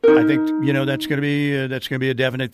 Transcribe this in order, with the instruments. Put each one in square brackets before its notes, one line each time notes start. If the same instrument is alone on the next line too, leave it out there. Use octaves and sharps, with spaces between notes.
[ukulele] D#4 A#4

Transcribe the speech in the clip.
I think you know that's going to be uh, that's going to be a definite